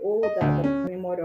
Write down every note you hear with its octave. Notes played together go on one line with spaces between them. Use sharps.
D#5
D2
C#4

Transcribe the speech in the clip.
ou da, da memória